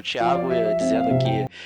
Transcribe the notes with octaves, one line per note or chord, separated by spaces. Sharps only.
F3 F5
D5
G4 E5
E5
C4 E5
F5
C3 E5
G5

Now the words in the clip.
Thiago eh, dizendo que